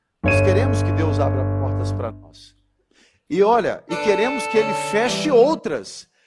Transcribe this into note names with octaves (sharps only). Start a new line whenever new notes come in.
G1 C#5 D#7
D4 A4 B4 D6
D3 C#4
E3 G3 E5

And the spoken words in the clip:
Nós queremos que Deus abra portas para nós. E olha, e queremos que ele feche outras